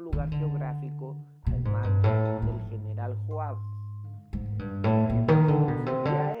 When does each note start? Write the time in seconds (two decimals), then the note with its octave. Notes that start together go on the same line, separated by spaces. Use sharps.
0.13 D#3
0.32 D3
1.47 B2
1.65 G#2
1.84 G2
2.04 A2
2.42 G#2
4.33 G#2
4.59 G2
4.84 A2
5.10 A#2
5.28 D#3
5.48 D3
5.68 B2
5.86 C3
6.05 D3